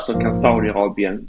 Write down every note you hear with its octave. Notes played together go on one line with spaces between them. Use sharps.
A#1 G#2 F3 A#3